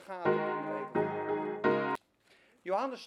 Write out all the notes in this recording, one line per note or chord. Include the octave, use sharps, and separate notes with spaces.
D#3 G#3 D#4 F#4 A#4
G#2 D#3 F#3 D#4 G#4
G#4
C#3 G#3 D#4 F#4 A#4